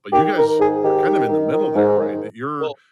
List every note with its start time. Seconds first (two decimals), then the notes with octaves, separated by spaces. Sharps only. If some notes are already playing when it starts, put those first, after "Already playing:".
0.13 D#3 G4
0.36 D#3 A#4
0.59 G#2 G#4
0.82 D#3 G4
1.06 D#3
1.29 D#3
1.53 D#3
1.75 G#2
1.99 D#3